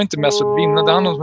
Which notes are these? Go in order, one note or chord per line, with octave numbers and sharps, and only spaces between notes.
G#3